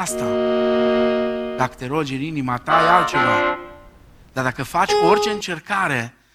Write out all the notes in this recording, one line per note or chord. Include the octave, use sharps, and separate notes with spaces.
A#3 F#4 D#5
A#3 F4 A4 D5 D#5 F#5
F3 C4 D4
G#4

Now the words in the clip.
asta. Dacă te rogi în inima ta, e altceva. Dar dacă faci orice încercare